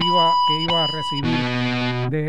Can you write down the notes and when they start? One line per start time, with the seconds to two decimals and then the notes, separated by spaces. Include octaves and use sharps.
0.01 B5
0.70 B5
1.24 B2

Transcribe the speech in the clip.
iba, que iba a recibir de